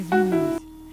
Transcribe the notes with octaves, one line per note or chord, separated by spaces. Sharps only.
F#4
E4